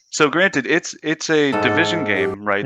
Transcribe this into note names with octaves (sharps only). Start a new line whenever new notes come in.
G#2 A4
G4